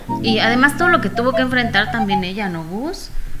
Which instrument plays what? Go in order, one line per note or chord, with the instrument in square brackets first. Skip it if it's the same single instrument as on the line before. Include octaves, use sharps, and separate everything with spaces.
[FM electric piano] B2 G3 A#3 C#4 E4 [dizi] A#5
[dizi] G5
G5
[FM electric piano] A#2 F#3 B3 [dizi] F#5
[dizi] F5
E5
[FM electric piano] G1 F#2 D3
[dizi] F5
F#5
F#5
G5
G#5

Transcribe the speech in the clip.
Y además todo lo que tuvo que enfrentar también ella, ¿no, Gus?